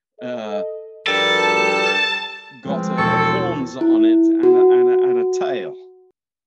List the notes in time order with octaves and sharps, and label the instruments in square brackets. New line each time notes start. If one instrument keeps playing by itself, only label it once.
[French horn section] A4 D#5
[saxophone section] G2 G3 A4 [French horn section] F3 F#4 A#4 [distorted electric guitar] A5
[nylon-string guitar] F3 G#3 B4 [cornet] C4
[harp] E1 C#6 [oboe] A4
[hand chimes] E4
F#4